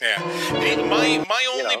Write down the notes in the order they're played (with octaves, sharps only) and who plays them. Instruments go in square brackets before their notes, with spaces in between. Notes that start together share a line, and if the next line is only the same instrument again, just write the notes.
[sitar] E3 [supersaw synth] D#4 F4 B4
[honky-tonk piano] D2 [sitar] A3 C#5
[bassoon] D#3